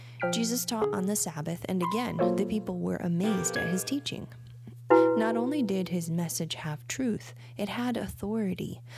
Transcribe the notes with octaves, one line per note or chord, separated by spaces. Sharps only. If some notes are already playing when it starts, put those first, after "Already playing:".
F3 G5 F6 B6 D7
D3 G#4
B5 C6
F#3 A#3 F4 A4 C5 C#5
F3 A#3 B3 G4 A4 B4 F5
G#2 G#6
E4 F#4 B4 G#5